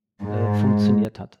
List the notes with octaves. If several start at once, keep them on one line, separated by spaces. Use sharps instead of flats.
G#2